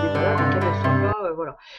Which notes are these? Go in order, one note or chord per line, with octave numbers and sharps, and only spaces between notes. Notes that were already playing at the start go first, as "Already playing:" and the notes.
Already playing: G2 D4
D3
C3
G3
C3